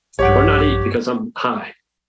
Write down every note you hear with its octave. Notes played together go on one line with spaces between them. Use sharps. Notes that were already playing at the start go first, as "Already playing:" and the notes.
A#1 G2 G4 C#5 F#5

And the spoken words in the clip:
or not eat because I'm high.